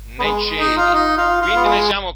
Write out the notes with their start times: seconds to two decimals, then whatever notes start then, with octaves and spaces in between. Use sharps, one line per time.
0.19 B3
0.24 G#3
0.59 D#4
0.77 F4
0.94 D#4
1.18 F4
1.42 F4
1.55 B3
1.65 G#3